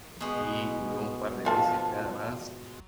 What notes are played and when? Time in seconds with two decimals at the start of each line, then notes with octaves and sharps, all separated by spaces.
0.20 B2 G#3
1.45 F3 F4 A5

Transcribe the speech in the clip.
y duró un par de meses nada más.